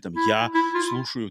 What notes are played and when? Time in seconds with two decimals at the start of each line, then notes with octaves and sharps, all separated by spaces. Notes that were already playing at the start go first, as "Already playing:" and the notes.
0.15 E4
0.55 E4
0.75 F4